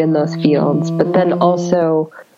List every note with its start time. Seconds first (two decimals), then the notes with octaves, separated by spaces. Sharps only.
0.03 E3
1.04 F3
1.30 F3